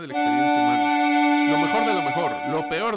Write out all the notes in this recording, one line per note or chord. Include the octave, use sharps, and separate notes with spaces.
D4 F#5